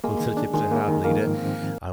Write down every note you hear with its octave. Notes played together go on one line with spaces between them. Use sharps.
G#3 A#3
D#3
D4
D#3 G#3
A#3
D#3
F3 A#3
G#2
C4